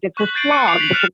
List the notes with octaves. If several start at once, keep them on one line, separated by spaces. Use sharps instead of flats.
C#6 F#6 B6 F#7
C#6 G6 A6 C7 D7 F#7
C#6 F#6 C#7 D#7
C7 F7
B6 F#7
F6 F#6 A6 E7 F7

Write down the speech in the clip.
It's a slog, but you